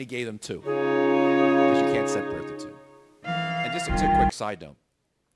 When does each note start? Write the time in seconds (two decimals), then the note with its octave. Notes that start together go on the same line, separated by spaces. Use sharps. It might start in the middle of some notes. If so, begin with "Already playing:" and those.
0.66 C#3 D#4 F4 G#4 C#5
3.25 E3 F5
3.89 A#1 D#3 G3 F4 G5